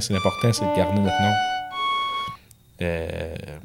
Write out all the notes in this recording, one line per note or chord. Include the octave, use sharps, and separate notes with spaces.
D6
D4
F#5
C#6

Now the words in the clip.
C'est l'important, c'est de garder notre nom. Euh,